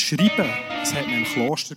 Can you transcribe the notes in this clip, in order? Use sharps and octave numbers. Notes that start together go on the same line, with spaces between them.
D#5
D#4 D5
B3
D#5
D#4 F5
D4
D4
D#4
D4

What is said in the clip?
Schreiben, das hat man im Kloster